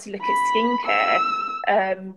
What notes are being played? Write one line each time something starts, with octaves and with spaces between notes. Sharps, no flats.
B5
E6